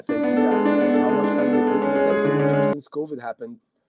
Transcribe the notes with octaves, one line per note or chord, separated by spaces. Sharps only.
D4
B3
A4
G#3
D4
B3
A4
G#3
D4
B3
A4
G#3
C#4
G#3
G#4
D3
C#4
G#3